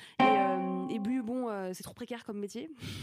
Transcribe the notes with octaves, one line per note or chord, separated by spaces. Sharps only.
C4 C#5 G5